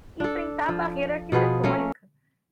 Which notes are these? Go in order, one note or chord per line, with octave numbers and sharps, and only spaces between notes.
D4 A4
F3
B2 F3 B3 G#4
A3 A#3 C#4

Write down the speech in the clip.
enfrentar a barreira arquitetônica,